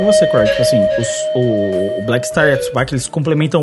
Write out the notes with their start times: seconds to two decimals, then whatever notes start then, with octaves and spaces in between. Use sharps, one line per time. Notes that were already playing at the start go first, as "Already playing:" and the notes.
Already playing: D#5
0.45 C#5
0.52 D#5
0.90 C#5
0.99 D#5
2.38 C#5
2.52 B4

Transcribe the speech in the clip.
com você, Croy, tipo assim, os, o, o Black Star e a Tsubaki, eles complementam